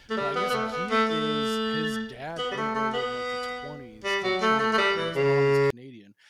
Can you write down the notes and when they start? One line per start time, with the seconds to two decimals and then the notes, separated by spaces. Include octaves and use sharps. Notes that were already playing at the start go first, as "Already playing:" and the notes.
0.10 A3
0.17 G3
0.35 B3
0.50 B3
0.53 A3
0.72 B3
0.91 A3
1.09 A3
2.38 B3
2.51 G3
2.57 A3
2.75 A3
2.93 B3
4.04 G3
4.23 F#3
4.42 A3
4.59 A3
4.73 A3
4.78 G3
4.96 E3
5.16 C#3